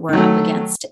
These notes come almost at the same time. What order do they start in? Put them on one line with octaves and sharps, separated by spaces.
D#3 F#3 A3